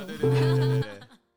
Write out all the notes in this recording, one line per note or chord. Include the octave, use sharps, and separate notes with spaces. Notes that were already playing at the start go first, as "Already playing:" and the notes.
C3 A4